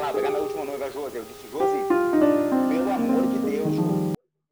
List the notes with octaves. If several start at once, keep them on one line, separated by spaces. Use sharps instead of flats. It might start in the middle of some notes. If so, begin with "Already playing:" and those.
Already playing: G4
G#4
G4
G4
F4
D#4
D4
C4
A#3
C4
A#3
G#3
D#3
F3
G3